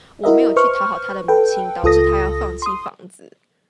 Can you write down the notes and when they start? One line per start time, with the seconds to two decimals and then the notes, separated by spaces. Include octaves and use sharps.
0.24 E4 F#4 A#4 D#5 E5
0.56 B4 C5 C#6 F6
1.28 A4 B4 G5
1.83 C#2 F4 A4 D#6 A#6
2.62 C6 D#6